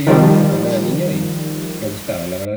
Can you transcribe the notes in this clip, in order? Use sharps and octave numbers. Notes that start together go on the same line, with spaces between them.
D#3 F3 G3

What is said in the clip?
yo mucho cuando era niño y me gustaba. La verdad